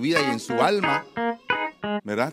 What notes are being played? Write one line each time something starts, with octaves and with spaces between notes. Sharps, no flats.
C#4 G#4 C#5
A#3
D#4 G#4 B4
A#3
D#4 G#4 B4
G#3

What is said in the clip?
vida y en su alma. ¿Verdad?